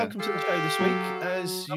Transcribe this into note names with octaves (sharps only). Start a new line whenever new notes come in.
F4 G4 A4
F#3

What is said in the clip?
welcome to the show this week. As Yep.